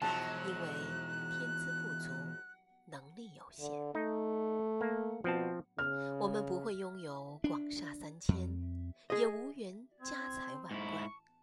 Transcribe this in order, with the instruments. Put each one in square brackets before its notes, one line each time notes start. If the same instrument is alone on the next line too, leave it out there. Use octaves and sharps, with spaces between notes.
[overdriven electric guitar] E2 B2 [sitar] G#2 F3 F#3 [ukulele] A5 [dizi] F#6
[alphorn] D3
[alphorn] A3 [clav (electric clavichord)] D#4
[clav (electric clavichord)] A#3
[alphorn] B2 [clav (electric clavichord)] F3 C4 A5
[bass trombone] C#3 [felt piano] F6
[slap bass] D4
F2
[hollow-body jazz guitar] G#4 D#5
[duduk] C4 [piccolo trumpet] G#6
[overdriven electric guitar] G#2 E4 [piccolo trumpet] C#6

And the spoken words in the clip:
因为天资不足，能力有限。我们不会拥有广厦三千，也无缘家财万贯，